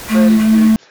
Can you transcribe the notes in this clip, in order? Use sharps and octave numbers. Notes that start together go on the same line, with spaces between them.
A3
A3